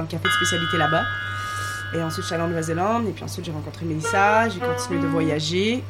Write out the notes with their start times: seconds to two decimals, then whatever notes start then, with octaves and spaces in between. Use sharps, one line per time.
0.25 D#6 F6 F#6 G#6 C7 F#7
4.04 A#4
4.60 B3
4.91 C#4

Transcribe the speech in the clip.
le café de spécialité là-bas. Et ensuite, je suis allée en Nouvelle-Zélande. Et puis ensuite, j'ai rencontré Mélissa. J'ai continué de voyager.